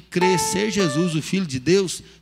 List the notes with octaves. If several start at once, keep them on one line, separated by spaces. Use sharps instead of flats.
A4
D5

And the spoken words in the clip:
crê ser Jesus, o filho de Deus,